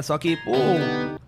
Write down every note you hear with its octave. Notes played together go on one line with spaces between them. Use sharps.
G#5 A#5 C6
D3 B3
D#4 G4